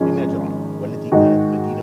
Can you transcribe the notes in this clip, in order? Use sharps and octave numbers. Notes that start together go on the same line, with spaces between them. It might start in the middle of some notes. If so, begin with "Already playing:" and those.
Already playing: G#1 G#2 F3 G#3 C#4
G#2 D#3 G#3 D#4 F#4